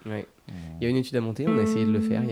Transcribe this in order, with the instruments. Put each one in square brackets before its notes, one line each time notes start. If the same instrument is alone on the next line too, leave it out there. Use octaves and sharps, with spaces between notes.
[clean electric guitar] A3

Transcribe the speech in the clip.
Il y a une étude à monter, on a essayé de le faire il y